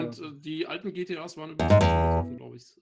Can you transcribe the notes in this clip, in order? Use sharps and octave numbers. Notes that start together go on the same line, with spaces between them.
E2
G#2
E2